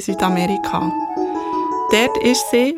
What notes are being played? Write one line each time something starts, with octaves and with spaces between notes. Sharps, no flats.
E4 G#4
G#5
E4 G#4 F#5
G#5
E4 A5
D#4
E4 G#5
F#5
D#4 F#4 G#5
E4 G#4 B5
D#4 F#4
F#4 A4
F#4 A4
D#5
A4 C#5 A5
G#5
D#5